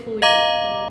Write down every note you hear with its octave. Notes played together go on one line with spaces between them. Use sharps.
D#5 F5 A#5 D6